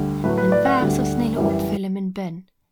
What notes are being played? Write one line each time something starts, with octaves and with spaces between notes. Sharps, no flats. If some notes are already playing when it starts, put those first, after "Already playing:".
Already playing: D2 D3 G3
A2 F#3 A3 B4
B4
D5
F#5
D2 D3 G3
F#2 E3 G3